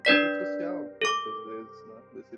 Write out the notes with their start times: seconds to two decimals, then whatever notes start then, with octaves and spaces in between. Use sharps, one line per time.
0.05 D4 B4 D5 B6
1.01 A4 D6